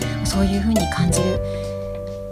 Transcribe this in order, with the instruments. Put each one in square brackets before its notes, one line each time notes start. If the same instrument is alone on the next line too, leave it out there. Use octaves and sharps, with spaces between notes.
[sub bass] A#2 [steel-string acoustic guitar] D#3 D4
[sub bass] D#2 [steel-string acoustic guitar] F4
[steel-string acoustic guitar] E5 G5
[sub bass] C#3
[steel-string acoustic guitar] C5